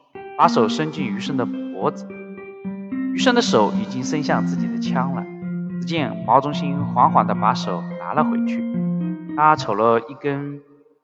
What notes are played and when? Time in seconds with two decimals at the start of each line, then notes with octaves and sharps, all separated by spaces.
0.15 G4
0.44 A#3
0.71 G4
0.98 G3
1.26 C4
1.54 C5
1.82 G3
2.10 G4
2.38 G4
2.65 G3
2.92 C4
3.20 G3
3.48 G3
3.75 G3
4.03 C4
4.30 F3
4.58 A#3
4.85 F3
5.14 F4
5.42 F3
5.70 F3
5.97 C3
6.25 C3
6.52 F3
6.79 A#2
7.07 F3
7.35 F3
7.63 D#5
7.91 C5
8.18 A#3
8.46 C5
8.74 F3
9.01 D#4
9.29 D#4
9.57 C3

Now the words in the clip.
把手伸进余生的脖子。余生的手已经伸向自己的枪了。只见毛中心缓缓地把手拿了回去，他瞅了一根